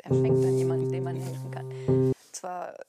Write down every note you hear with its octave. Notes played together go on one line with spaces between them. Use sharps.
C3
C3
C3